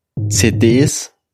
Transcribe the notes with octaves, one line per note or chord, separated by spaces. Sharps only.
G#2
F#2
G#2
B2